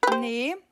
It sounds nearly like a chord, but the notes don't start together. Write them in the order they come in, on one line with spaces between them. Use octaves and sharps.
B4 G4 C5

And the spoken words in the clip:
Nee,